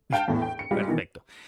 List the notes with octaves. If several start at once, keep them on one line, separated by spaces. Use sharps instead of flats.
F5 G5 A5
E2 A2 E3
G5
C#7
G3 G#3 F4
B2 D#3 E3